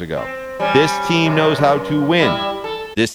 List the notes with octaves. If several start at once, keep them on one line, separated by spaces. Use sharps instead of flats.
C4
G3 C#4
F#2 C3
F#2
G3 E4
A4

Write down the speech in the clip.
ago. This team knows how to win. This